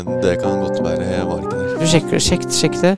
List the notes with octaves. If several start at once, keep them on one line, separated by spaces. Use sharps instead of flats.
B2 C5
G3 D4
B2
G3 D4
G#4
C3 B4
D#4
G3 D4
F4
C3 F4
G3 D4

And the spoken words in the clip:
det kan godt være. Jeg var ikke der. Du sjekker, sjekk, sjekk det.